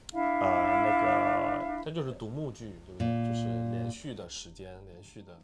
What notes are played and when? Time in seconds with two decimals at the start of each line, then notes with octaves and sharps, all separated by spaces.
0.13 D4 E4 E5 F5
3.00 A#2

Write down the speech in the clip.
呃，那个他就是独幕剧，对不对？就是连续的时间，连续的。